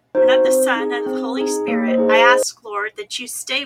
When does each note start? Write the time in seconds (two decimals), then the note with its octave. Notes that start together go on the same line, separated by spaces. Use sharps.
0.15 D#4 F#4 C5
0.45 C4
0.76 D#4 G#4
1.06 C4
1.37 D#4 G#4
1.68 A#3 C#5
1.88 C5 D#5
1.98 D#4 G#4
2.08 C5 D#5